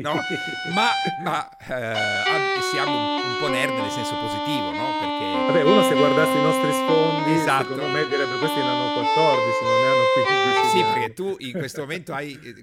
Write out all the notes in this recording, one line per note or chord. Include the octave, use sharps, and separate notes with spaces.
F#5
G5
F#5
G4
F#4
D4
F#4
C4
D4
D#4
D4
C4
C4
C4
D4
D#4
F#4
F#4
F#4
D4
A4
C5
C5
G4
A4